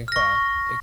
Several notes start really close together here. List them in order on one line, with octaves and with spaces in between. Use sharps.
F6 A#6 C#6